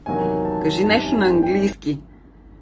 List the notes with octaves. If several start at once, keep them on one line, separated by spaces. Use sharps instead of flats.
E2 C3 D#3 F#3 A#3 G#5
A5
G#1 F#2 D#3 G3 A5
G#5
G5
G5